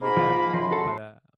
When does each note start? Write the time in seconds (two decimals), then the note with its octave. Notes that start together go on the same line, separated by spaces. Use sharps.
0.01 G#2 A#3 B5
0.17 F3 F4
0.54 F#2 F3 C6
0.71 F#4 A4